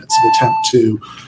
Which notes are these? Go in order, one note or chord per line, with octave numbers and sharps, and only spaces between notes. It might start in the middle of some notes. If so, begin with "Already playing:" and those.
A5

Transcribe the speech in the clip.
It's an attempt to,